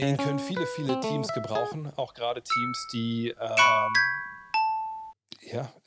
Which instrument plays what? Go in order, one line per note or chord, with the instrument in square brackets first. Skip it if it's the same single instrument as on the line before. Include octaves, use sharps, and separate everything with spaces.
[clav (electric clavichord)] C#3
C#4
B4
C4
A3
E5
G#4
[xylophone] E6 C#7
B5 C#6 F#6 C#7 D7 E7
G6 G#6 B6
A5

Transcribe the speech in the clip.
ihn können viele, viele Teams gebrauchen, auch gerade Teams, die, ähm, ja,